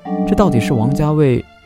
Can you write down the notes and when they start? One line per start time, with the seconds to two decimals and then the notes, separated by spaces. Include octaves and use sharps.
0.05 F#3 G3 C#4 D4 A4 D#5